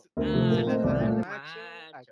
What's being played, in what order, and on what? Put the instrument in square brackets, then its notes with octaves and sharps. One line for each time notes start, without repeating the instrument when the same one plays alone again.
[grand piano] D2 A#4
C3 F3 A3 A4
A#2 A#4
A3 C4
D#5
C2 D5
A#2 A3